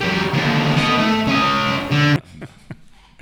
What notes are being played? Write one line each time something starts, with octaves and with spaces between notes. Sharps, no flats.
F#3 G4
D#2 D3
B3 D#5
A3
C#4 D#5
D3